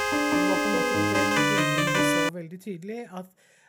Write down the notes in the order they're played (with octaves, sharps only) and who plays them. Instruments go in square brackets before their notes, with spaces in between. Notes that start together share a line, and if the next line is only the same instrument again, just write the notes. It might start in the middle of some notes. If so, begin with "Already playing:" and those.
Already playing: [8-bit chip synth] G#4 C5
[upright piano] D4
D4
D4
B3
G#2
[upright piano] D4 [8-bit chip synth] G#4 C5
[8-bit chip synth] C5
[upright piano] D3 [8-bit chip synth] B4 D5
[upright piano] D3 [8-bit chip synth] C5 D#5
[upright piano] D3 [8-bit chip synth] D5
[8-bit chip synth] C5
[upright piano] D4 [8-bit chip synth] B4 D5